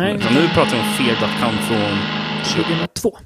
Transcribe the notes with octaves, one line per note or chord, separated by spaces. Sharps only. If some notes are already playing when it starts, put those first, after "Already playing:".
D#2 G#3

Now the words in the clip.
Nej, utan- nu pratar vi om Fear.com från... 2002.